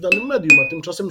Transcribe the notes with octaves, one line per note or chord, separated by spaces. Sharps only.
E7
D#7